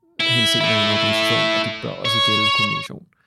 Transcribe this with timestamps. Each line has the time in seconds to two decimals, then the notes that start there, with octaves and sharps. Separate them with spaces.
0.20 E4
0.61 A3 E4
2.05 C#5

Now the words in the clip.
henseender i en organisation, og det bør også gælde kommunikation.